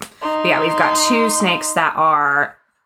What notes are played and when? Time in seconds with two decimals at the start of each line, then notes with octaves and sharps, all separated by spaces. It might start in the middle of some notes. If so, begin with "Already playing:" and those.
0.22 D#4 C6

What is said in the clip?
But yeah, we've got two snakes that are